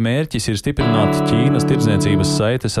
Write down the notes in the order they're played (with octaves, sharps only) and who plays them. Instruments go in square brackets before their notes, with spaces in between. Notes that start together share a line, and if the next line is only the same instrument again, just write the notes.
[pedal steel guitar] D3 F#3 E4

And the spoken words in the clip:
mērķis ir stiprināt Ķīnas tirdzniecības saites